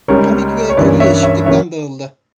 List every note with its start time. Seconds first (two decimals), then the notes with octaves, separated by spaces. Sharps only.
0.08 C#2 C#3 G3 A#4 C#5
0.70 C#5
0.77 G2 E3 A#3 C#4 B4 D5
1.00 C#5 E5
1.23 C#5 E5
1.46 C#3 E3 A#3 C#4 C#5 E5